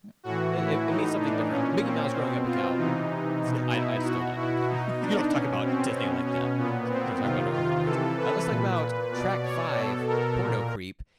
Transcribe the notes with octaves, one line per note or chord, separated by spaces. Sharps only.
A2 E3 F#4
E4
A2 E3 D#4
D4
A#2 C#4
C4
B2 C4
F4
C3 E3 D#4
B2
E4
B2 F#4
E4
B2 D#4
D4
B2 C#4
C4
B2 C#4
C#4
A#2 B3
C4
C3 D#3 F4
F4
C3 E3 A4
B4
A#2
B2 D5
C#5
B2 A4
A#4
A#2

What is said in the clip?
know? It, it, it means something different. Mickey Mouse growing up a cow. Yeah. I, I still don't like it. You don't talk about Disney like that. You don't talk about our overlords. Uh, let's talk about track five, Porno Creep,